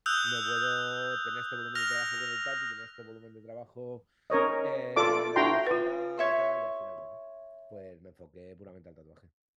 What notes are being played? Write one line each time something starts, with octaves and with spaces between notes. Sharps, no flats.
D#6 E6 F#6 G6 F7
F6 A#6 F7
C#4 A#4 C#5 D#5
F4 A4 D5 A5 D6
D4 E4 F#4 G5 A#5 C6
F4 B4
C#5 E5 C6